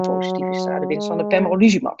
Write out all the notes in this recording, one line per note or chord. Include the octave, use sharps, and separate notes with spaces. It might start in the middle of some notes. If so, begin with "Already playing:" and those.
Already playing: F#3
F#3
G#3